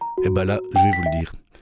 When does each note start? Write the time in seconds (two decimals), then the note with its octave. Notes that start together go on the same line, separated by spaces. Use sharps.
0.01 A#5
0.18 F#4
0.76 G5
0.93 B6
1.06 E5